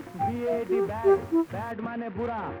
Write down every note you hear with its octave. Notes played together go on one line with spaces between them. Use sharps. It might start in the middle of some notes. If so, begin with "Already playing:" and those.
G5
E5
F#4
G4
G4
E4